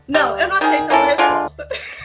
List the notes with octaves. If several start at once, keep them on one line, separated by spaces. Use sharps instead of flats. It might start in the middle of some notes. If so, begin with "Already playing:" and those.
G3
D#3 G#4
A#3 C#4 E4 A4
D3 G#3 F4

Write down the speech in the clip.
Não, eu não aceito essa resposta.